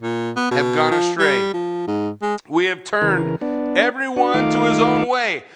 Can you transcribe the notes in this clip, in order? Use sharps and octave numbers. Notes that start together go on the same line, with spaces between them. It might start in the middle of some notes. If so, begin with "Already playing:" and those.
A#2
B3
B2
F3
G3
F3
G#2
G#3
C#3 E3 A#4
B3 D4
D4 F#4
D#3 A3 D#4 F4 F5 D6